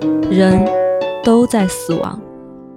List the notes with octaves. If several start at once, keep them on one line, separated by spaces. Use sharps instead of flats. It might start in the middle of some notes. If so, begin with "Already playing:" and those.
D#3
E4
F#3
C#5
A5
B5
B4
C#5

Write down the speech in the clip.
人都在死亡，